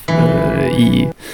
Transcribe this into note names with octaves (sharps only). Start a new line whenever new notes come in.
E3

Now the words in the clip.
eh, i,